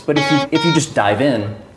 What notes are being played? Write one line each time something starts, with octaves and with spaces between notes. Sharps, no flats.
C#4
A#4